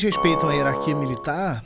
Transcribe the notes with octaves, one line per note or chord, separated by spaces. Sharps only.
C#2 C#6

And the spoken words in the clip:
respeitam a hierarquia militar,